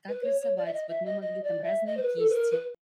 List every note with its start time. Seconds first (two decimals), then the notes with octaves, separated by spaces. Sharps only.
0.08 B4
0.24 C#5
0.41 C#5
0.57 D5
0.66 E5
0.73 D#5
0.89 E5
1.06 D#5
1.22 D#5
1.44 D5
1.64 E5
1.86 D#5
1.97 C5
2.02 B4
2.19 A4
2.30 B4
2.35 A#4
2.51 B4